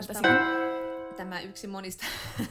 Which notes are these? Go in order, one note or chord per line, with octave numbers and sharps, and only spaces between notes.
E4 C5 F#5